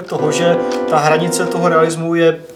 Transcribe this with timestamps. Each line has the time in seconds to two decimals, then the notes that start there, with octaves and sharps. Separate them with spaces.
0.19 B3 C4 D4 F4 G4 B4
1.10 B3 C4 F4 A#4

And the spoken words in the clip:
toho, že ta hranice toho realismu je